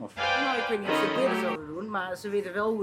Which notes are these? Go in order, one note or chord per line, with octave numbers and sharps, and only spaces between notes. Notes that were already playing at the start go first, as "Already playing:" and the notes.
B4 C5 D5 F5 G5 G#5
D#3 C#4 F4 A4 D#5 B5
F#3 A3 G4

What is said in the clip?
Of? Nou, ik weet niet of ze het beter zouden doen, maar ze weten wel hoe